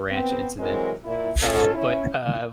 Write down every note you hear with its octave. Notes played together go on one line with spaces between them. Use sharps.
B3 C4
C3 E3 F#3 G#3 C4 A#4
A#2 E4
G#3 C#4 F4 A4
C#4 E4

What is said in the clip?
ranch incident. Uh, but uh,